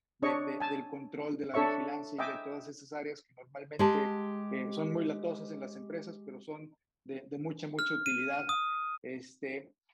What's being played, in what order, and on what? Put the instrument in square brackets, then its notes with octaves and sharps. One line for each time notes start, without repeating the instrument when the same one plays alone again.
[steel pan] D4 C#5 D#5 C#6
G#5 A5
D4 A4 C#5 E5 C#6
D#5 E5 G5 G#5 D6
[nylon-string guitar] G#3 G4 A5
[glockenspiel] F6
D#7
D#6